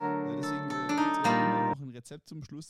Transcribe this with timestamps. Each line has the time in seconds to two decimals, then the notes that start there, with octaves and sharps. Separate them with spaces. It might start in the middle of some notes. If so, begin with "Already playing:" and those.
Already playing: D3 F#3 A3 A#4
0.43 A4
0.70 A4
0.89 D4
0.97 D#4
1.24 A#2 G3 A#3